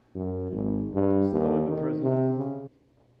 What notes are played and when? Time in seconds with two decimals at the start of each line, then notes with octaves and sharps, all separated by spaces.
0.15 F#2
0.52 G#1
0.94 G2
1.32 D#2
1.69 D#3
2.02 C3
2.37 C#3